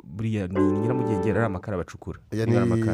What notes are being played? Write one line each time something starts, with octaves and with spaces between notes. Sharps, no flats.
G3 D4 F#4 A4 C5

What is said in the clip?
buriya ni nyiramugengeri ari amakara bacukura.